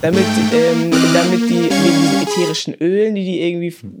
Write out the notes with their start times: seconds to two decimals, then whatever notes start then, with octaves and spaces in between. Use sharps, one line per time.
0.13 G#2 A3 G5
0.51 A#3
0.92 E3 C4 D#5 D6 F6 F#6
1.24 A#3
1.70 G3 C#4 F5 C#6 G#6
2.27 G#4 B5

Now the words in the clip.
damit, ähm, damit die wegen diesen ätherischen Ölen, die die irgendwie